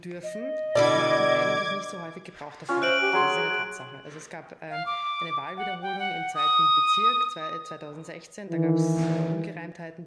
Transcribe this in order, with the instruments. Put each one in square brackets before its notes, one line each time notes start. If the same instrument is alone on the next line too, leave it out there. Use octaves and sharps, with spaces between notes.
[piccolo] D#5
[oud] B2 D3 E4 [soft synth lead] D5 [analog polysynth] D6 G#6
[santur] C#4 [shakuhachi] F4
[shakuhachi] C5 [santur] E5 [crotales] F#6 D7 F#7
[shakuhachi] G4
[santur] F#3 C6 [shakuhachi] G#4
[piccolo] F5
D6
F#5
G5
F#5
D#6
[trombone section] D#3 E3